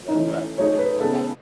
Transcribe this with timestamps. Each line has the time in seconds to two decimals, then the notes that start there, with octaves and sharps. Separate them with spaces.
0.08 D#4
0.14 E3 A3 C#4 E4
0.58 F#3 A3 D#4 G#4 C#5
0.79 B4
1.00 C#3 G#3 B3 A4